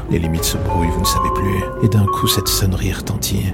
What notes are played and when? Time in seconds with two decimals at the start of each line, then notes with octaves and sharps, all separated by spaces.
0.09 E4
0.24 C#5 G#5
0.38 G#4
0.55 C#5
0.69 C5 A5
0.85 F#4
1.01 C5 C#6
1.16 C5 C6
1.31 F#4
1.47 F#4
1.62 C5
1.77 F#4
1.92 F#4
2.07 F#4 C#6
2.23 F#4
2.31 D#6
2.39 F#4
2.45 E6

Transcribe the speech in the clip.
Les limites se brouillent, vous ne savez plus. Et d'un coup, cette sonnerie retentit.